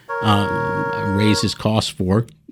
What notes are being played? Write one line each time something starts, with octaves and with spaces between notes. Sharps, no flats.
A#4 C#5